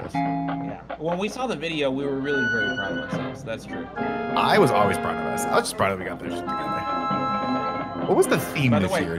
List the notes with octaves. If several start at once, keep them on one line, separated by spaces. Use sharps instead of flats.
E3 C#4 F5 G#5
F#6
A#3 G#4 F5 G#5
E5 G#5 C6 E6